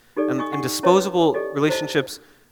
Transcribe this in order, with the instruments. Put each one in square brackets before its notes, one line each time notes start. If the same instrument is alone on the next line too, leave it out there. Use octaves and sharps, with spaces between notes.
[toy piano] D#4 G4 A4 D5
D#5 G#5 C#6 D#6
F#5 G#5 C#6
C#4 E4 B4 C#5 D#5
G4 A4 D5 D#5
E4 C5 D#5 A5